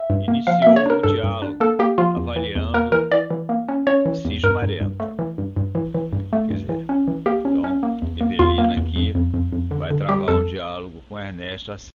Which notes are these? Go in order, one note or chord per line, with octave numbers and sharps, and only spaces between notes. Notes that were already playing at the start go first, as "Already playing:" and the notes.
Already playing: E5
G2
A#3
F3 F5
A#3 E5
C#5
D4 A#4
G2 A4
G2
D4
A#3 A4
A#3 G4
F3 F4
E2
E3
E2
A#3 A#4
E3 A#4
E3 D5
E3
A#3
C#4
C#4 C#5
E3
E2
G2 A#4
G2
G2
A3
E3
G2
G2
E3
E3
G2
A3
G2
E3
C#4
E3
A#3 G4
C#4
C#4
A#3
E2
A#3
E2 F4
A#3
E2
F2
F2
F2
F2
D3
D3
G3 G4
F2 A4